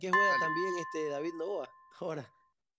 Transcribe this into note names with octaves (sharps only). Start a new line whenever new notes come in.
C6 A6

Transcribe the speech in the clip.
qué juega Dale. también este David Novoa ahora.